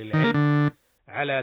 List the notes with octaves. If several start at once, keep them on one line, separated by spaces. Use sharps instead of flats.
D#3
A#3
D3